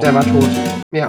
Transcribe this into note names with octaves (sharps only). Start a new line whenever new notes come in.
B3 C4 F4 G4 B4 C5
G2 A3 A#3
F#3 G3 A#3 B3 F#4
A#3 C4 D4 F#4
F#3 A3 B3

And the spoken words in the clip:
Der war tot. Ja.